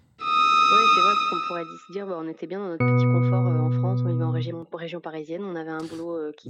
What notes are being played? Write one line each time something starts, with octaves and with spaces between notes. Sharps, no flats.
D#6 E6
B2 B3 B4 D#6 C#7